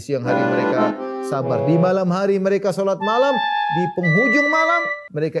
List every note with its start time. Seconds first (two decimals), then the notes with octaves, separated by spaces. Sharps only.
0.25 A2 G3 D4 F4 B4
0.75 G#3 A3 C4 D#4 F4 A4
0.97 C4 G4
1.37 C#3 E3
3.00 A5
3.33 G#5
4.04 D5 B6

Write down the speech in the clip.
siang hari mereka sabar. Di malam hari mereka salat malam, di penghujung malam mereka